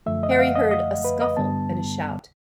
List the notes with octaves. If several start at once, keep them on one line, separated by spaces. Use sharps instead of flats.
F#2 D3 F3 A3 E5
D#5
F#5
F5
D#5
D#5
B4
D#5
G2 D3 G3 B3 A5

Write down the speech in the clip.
Harry heard a scuffle and a shout,